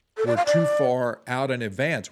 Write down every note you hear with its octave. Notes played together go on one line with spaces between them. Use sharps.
A4
D5
F5
D5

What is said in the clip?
we're too far out in advance.